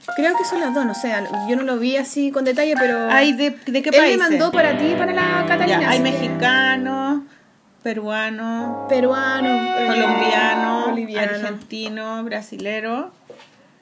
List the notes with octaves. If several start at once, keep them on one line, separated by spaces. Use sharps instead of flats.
F5
A#5
G5
G#5
G5 G6 A6
G2 B3 D#4 E5
E3
G#2 A#3 C#4
F#4 F#5
D4 D#4 F4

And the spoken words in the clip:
Creo que son las dos, no sé. Yo no lo vi así con detalle, pero. ¿Hay de, de qué Él países? me mandó para ti y para la Catalina. Ya, hay mexicanos, Peruanos, eh, colombiano, argentino, brasilero.